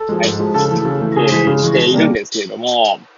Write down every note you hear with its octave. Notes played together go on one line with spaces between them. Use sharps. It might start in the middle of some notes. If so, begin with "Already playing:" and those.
Already playing: A4
F3 G#3
G#2
F3 G#3
C#3 A4
E3 A3
C#3
E3 A3
C#3 G#4
E3 G#3
C#3
E3 G#3
B2
G3 A#3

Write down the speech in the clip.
はい。えー、しているんですけれども、